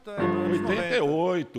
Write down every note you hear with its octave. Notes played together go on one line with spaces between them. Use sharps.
G1 G2 D3 F3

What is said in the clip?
é no 88,